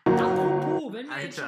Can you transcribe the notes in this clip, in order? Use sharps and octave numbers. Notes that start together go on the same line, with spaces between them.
G1 F#3 A#3 A#5